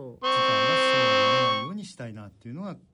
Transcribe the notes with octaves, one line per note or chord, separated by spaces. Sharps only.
C4 C#6